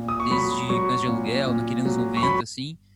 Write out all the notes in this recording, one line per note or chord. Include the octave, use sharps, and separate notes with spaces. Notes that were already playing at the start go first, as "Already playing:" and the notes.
Already playing: A#2
D#6
C#6
F#3 B5
F#3 C#6
A#2
A#2
F#3
C#6
F#3 B5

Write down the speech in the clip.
desde Cães de Aluguel, naquele anos 90, assim.